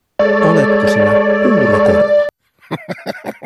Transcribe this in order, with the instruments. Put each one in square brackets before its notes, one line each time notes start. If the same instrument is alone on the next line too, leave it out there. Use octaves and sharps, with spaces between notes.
[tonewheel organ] G#3 A4 C#5 [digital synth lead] D5